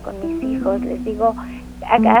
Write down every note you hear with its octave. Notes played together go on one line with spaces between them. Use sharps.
E4
C4
B3
A3